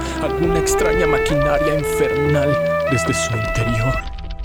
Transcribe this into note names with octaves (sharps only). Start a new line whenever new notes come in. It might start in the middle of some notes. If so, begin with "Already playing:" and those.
Already playing: E4
G4
A4
D5
A4
D5
E5
E5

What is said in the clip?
alguna extraña maquinaria infernal desde su interior.